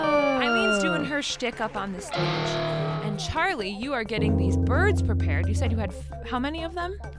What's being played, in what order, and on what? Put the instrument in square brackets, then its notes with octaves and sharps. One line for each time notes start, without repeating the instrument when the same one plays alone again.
[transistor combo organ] D5
F6
[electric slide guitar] D#3 B3 F4 E5 F5
[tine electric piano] F2 D#3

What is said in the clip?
Eileen's doing her shtick up on the stage. And Charlie, you are getting these birds prepared. You said you had f- how many of them?